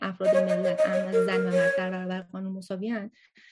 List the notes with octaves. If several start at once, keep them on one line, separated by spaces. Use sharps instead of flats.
D#5
C#5
D#5
C#5
D#5
C#5
A#4
A#4
C#5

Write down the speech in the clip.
افراد ملت ام از زن و مرد در برابر قانون مساویان